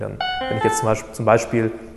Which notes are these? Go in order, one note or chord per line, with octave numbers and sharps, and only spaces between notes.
F#5
C4
A4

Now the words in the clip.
Denn wenn ich jetzt zum Beispiel, zum Beispiel